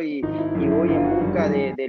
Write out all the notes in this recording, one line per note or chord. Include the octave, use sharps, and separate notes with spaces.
G#1 D#4
E4
F#2 D3 E4
E4
G1 F4
F#4
F#2 D#3 G3
G#4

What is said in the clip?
y, y voy en busca de, de